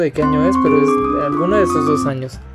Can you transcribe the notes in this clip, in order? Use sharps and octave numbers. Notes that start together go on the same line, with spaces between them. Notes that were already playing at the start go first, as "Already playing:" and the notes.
C4 C6
C4
C#6
G#4
D4 D6
D#6
D4
D6
F4 C#6
C4 C#6
D#6
C4
D6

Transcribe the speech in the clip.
de qué año es, pero es alguno de esos dos años.